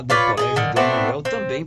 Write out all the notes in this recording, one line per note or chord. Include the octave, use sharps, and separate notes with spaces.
F4 B4 C#5 D5
G#4 D5 D#5
D3 D#3
A3 B3 C4 D4
C4